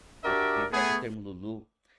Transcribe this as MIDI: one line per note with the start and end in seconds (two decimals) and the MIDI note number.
0.24 0.66 62
0.24 0.66 66
0.24 0.66 67
0.24 0.66 70
0.24 0.66 74
0.24 0.66 76
0.72 0.98 57
0.72 0.98 59
0.72 0.98 68